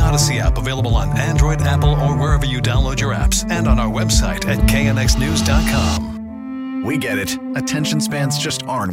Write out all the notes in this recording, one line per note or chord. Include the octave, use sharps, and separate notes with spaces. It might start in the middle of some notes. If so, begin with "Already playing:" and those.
Already playing: D3
C3
D3
G3
A3
A3
G3
A3
A3
C4
C4
A3
D3
C3